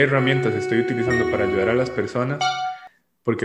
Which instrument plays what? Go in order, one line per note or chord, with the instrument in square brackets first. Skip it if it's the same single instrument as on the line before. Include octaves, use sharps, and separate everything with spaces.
[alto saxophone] F#4
[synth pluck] E2 A#6
F#5 D6 F6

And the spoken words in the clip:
herramientas estoy utilizando para ayudar a las personas porque